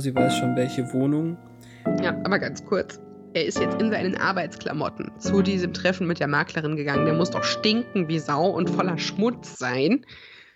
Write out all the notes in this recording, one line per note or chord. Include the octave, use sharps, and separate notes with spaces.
A#2 F#3 B3 D#4 F5
G2 D3 F3 G#3 B3 E5
A2 F#3 A3 C4 D5
F#2 D3 F#3 A3 C#5
A#2 G3 B3 D4 D5
D5
D3 F3 G#3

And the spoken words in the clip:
Sie weiß schon, welche Wohnung. Ja, aber ganz kurz. Er ist jetzt in seinen Arbeitsklamotten zu diesem Treffen mit der Maklerin gegangen. Der muss doch stinken wie Sau und voller Schmutz sein.